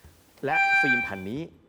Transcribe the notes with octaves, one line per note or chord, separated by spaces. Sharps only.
G5